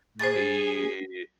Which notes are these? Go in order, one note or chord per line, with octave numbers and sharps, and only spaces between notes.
G#4 C5 A6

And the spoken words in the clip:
Hum. E...